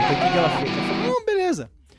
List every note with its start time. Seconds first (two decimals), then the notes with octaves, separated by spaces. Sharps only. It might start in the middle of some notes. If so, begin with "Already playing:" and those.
0.01 C#3 F3 C4 C#4 F#4
0.66 E3 G3 B3